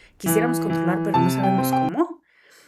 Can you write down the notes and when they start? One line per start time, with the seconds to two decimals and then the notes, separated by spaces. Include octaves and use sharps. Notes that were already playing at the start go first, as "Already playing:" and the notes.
0.26 E3
0.70 E3
1.14 C3 A5
1.43 G5
1.58 C4
1.72 G5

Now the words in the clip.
quisiéramos controlar, pero no sabemos cómo.